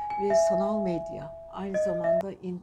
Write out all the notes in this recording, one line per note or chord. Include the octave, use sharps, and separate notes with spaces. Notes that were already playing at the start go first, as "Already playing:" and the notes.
Already playing: G#5
G#5
E5
D#5
E5